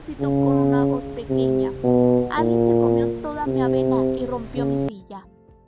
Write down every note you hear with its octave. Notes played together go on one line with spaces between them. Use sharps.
C#3
C3
B2
A#2
C3
C#3